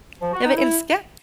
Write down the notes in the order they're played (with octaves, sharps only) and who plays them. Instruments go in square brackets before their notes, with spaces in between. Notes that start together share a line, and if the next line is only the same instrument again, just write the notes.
[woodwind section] F3
F#4
D#4
E4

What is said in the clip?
Jeg vil elske.